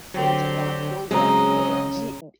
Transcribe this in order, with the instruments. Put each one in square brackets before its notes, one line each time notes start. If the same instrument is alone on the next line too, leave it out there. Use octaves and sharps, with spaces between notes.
[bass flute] D3 [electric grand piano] F#3 [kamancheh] C4 G4
[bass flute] C#3 [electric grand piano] F#3 G#3 C4 [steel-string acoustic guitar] G#4 A#5 [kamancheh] D#5